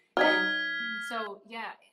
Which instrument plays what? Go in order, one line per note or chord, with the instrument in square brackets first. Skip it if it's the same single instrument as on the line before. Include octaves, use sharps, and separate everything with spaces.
[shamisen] F#3 D#4 [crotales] F6 G#6 B6